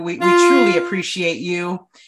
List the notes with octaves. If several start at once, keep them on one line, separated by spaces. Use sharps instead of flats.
F4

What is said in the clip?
We, we truly appreciate you.